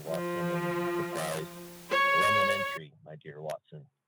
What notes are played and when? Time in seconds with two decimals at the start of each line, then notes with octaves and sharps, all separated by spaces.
0.12 F3
1.91 C#5